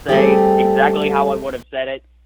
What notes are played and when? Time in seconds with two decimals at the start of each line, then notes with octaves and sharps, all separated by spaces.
0.09 G3 A3 C4 C#4 G4 G#4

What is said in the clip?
say exactly how I would have said it,